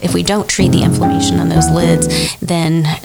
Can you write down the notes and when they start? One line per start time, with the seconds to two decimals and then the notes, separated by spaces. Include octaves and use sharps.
0.60 F2 G#2 C3
1.03 C#4 G5
1.56 D#2 E3 F#5
1.80 D2 E3 B3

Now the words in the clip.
If we don't treat the inflammation on those lids, then